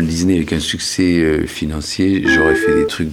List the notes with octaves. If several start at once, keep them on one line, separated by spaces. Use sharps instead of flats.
C4 E4 G#6
G4
A4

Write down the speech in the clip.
Disney avec un succès financier, j'aurais fait des trucs